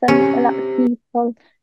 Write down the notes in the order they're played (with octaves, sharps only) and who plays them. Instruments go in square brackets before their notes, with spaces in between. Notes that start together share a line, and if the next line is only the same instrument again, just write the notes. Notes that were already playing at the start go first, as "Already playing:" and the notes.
[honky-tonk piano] C3 [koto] C#4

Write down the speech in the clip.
on a lot of people.